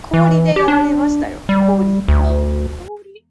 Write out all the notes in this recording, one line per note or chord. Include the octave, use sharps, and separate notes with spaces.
E3
G4
D4
G3
D2